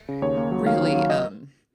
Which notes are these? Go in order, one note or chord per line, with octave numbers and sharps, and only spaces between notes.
C#3
D#2 C#5
A#3
F#3
D#3 F5
D#2
F#3
D#5